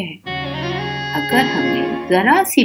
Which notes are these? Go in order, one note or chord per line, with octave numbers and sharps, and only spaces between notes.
D#2 C#3 F#3 F#4
C#4
D#4
F4
F#4
G#4
D#2 D#3 A#3 C#4 F4 G#4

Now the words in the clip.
है। अगर हमने ज़रा सी